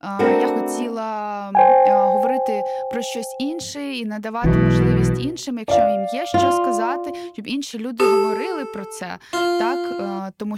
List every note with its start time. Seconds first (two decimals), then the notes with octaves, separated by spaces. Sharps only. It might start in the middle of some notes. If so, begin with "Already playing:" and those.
0.19 A3 B3 C4 D4 F#4 A#4
1.55 C5 G5 G#5
4.44 B1 B2 E3
5.68 D5 F5
6.34 F4
8.00 G4 A4
9.33 F4